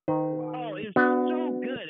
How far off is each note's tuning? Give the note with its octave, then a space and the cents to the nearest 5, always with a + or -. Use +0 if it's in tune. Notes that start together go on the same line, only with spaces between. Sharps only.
D#3 +0 D#4 +0 C5 -45
B3 +25 D4 +0 F#4 -5